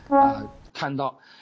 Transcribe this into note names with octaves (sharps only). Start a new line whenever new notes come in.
C#4